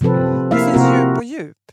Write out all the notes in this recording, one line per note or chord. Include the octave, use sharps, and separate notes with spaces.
C3 F3 C4 A4 B4
A#3 E4 E5 F5
C3 A#3 C4 F4 F#4 A#4